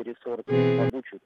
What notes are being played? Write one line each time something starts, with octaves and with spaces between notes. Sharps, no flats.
B2 E3 C4 G#4